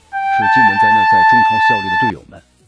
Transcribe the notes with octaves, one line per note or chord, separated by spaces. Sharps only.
G5
A5
A5